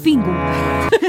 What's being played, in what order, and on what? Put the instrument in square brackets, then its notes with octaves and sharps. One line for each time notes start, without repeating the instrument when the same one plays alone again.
[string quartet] E2 C#3 E3 G#3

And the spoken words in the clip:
Fingunk nem volt.